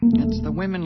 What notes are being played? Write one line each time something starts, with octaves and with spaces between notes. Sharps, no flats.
A#3
E1 A3